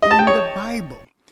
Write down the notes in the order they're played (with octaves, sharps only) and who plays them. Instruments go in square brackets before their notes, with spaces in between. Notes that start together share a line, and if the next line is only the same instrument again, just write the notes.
[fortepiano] D#5
A5
G5
C#5